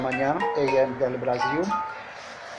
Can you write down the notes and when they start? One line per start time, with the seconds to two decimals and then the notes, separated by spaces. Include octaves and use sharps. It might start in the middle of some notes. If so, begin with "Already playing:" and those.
0.12 F#5 G6 B6 D7 E7
0.40 A#4 G#5 A#5 B5 A#6
0.68 G4 C#5 A#5 C#7 D#7
1.39 G#5 A5 C#6 F#6 B6 F#7
1.69 A5 D#6 F6
1.89 F6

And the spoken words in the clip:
mañana, AM del Brasil.